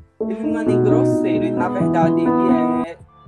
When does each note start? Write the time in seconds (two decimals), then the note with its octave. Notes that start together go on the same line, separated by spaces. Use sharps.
0.20 A3
0.43 D#4
0.66 B2
0.88 D#4
1.12 B2
1.34 G#3
1.57 B3
1.80 E3
2.02 E3
2.26 B3
2.49 B3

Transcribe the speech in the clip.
ele não é nem grosseiro, ele, na verdade ele é